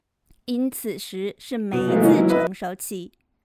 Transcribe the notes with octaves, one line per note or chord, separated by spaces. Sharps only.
B2
F3 F#3 G#3 A3 F4
E3 G#3 A#3 C#4 D#4 F4
F#3 E4
B4 D#5 E5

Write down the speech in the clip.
因此时是梅子成熟期，